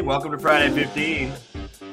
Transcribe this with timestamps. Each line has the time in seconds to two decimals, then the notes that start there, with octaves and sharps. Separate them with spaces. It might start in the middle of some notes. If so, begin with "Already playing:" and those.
Already playing: F4 G4
0.52 D#4 F4
0.62 C4 D4